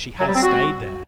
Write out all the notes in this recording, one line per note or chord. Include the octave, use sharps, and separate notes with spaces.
F#3
G3
C4
F#4